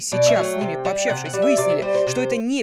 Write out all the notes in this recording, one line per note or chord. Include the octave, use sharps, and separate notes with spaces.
B2 D5
E5
F#3 A3
G5
C3
G3
C3 F#5
F#5
G3
E5
C3 D5
E5
G3 C5
C5
C3